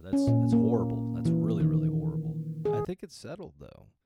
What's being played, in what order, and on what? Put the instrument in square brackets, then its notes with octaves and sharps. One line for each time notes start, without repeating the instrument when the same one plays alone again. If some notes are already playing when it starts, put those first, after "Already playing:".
[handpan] C#4
A#2
A#3
E3
D#3
G#4